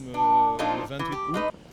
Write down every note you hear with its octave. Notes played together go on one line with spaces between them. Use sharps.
D4
A#2 F3 C4 D4 D#4 F4
E3
G4
G#3 D#4 B4